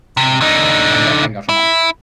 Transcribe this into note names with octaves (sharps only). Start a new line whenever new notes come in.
C3
D3 D#4
E4